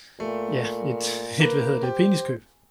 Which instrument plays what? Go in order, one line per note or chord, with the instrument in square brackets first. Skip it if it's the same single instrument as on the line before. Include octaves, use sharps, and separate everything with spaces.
[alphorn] A#2 [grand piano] A3
[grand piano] A#3 A#4 B4
[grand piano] G4 [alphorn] C5